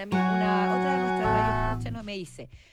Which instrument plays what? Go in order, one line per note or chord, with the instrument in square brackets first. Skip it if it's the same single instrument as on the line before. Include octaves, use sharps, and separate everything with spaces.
[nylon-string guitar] F#3 [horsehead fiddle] F#4 G#5
[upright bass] A1 B3 [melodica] A3 A4